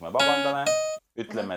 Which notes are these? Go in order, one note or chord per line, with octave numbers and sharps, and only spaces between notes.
C#4
D#5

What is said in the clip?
me vabandame ütleme,